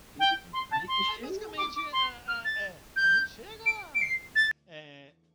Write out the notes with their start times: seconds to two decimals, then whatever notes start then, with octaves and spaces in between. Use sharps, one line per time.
0.19 G5
0.53 C6
0.71 A5
0.88 C6
1.58 D6
1.76 D6
1.93 C6
2.28 F6
2.45 A6
2.96 G6
3.66 D7
3.95 D7
4.01 C7
4.36 A6